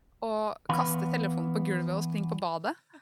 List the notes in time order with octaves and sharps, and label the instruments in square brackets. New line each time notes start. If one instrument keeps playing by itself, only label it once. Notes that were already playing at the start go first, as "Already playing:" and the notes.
[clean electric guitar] E2 E3 B3 F5 B5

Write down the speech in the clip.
og kaster telefonen på gulvet og springer på badet.